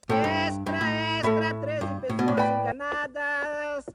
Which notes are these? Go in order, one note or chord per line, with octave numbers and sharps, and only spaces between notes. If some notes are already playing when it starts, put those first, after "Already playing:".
A2 A4 C5 G5
G2
G2
A2
A2 A4 E5 B5
G2
A2
B2
A2
B4 D5 G5 B5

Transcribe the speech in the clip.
Extra, extra, 13 pessoas enganadas.